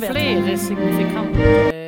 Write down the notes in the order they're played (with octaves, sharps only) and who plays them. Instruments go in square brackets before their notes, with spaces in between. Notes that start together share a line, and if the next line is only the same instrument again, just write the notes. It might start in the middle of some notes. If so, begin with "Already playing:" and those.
[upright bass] G#2 [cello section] G3 C4 F4
[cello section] F3 A#3 D#4 G4 D5
[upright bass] A#2 [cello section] C4 D#4 A#4 D5
[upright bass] G#2